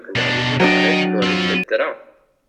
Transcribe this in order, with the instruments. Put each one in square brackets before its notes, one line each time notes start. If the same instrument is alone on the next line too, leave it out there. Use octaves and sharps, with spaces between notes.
[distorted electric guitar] B2 D4
[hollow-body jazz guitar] F#3 D4 [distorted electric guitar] D#5 G5
[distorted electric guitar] C4 F4